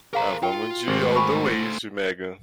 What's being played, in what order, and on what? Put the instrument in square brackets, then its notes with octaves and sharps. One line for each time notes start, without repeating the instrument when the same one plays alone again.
[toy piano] G#4 F5 A#5 [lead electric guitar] A#4 C5
[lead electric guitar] F4 [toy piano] F#4 A#4 G5
[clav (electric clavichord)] G#1 [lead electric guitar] A3 C5
[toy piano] G#5 B5 C#6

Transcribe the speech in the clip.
Ah, vamos de All the Ways de Megan.